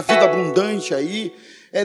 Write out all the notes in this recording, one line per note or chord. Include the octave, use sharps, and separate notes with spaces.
F#4 A4 B4 E5 F#5 G#5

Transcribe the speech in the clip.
vida abundante aí é